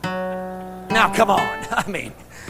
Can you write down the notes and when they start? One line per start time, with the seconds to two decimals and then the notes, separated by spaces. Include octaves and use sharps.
0.04 F#3
0.90 G3
1.37 A4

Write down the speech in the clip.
Now, come on. I mean,